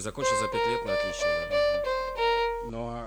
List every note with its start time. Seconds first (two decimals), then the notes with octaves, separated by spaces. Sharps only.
0.22 C5
0.54 A#4
0.88 D5
1.20 D5
1.52 D5
1.85 C5
2.17 A#4